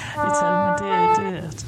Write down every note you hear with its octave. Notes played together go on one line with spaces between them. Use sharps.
D4
A4